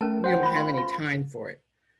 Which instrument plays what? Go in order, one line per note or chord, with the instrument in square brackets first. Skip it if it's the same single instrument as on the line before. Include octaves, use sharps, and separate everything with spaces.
[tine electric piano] A3 [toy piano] C#4 A#4 A5
[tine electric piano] C5 F#5 G5
[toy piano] F4 B5
[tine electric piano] F5 [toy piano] C6
[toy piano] F4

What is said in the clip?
we don't have any time for it,"